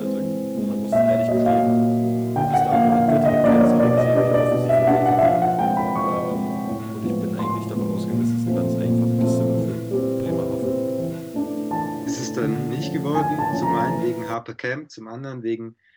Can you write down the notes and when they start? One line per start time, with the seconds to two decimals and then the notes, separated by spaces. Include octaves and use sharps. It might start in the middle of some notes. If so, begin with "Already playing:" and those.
Already playing: E3 G#3 C4
0.20 E3
0.55 G#3 C4
0.91 A#2 E5
1.10 C#5
1.28 F#3 A#3 D#5
1.46 F5
1.64 A#2
2.00 F#3 A#3
2.36 D3 G5
2.53 F#5
2.72 F3 A#3 D4 F5
2.89 F5
3.08 D3 E5
3.25 D#5
3.43 F3 A#3 D4 D5
3.61 C#5
3.79 B2 D5
3.97 D#5
4.15 G3 B3 D4 D5
4.34 D5
4.51 B2
4.69 E5
4.87 G3 B3 D4 F#5
5.06 F#5
5.18 E5
5.23 F3 F5
5.42 F#5
5.59 G#3 C4 G5
5.77 B5
5.95 F3 C#6
6.31 G#3 C4
6.67 A2
7.04 F3 G#3 B3
7.39 A2 C6
7.75 F3 G#3 B3
8.10 A#2
8.46 F3 A3 C4
8.82 A#2
9.18 F3 A3 C4
9.55 E3
9.91 G3 C4
10.26 E3
10.62 G3 C4
10.99 E3
11.34 A3 D4
11.71 E3 A5
12.06 A3 D4
12.42 D3
12.78 F3 A3 C#4
13.14 D3 G#5
13.38 A5
13.51 F3 A3 C#4
13.63 A#5
13.86 E3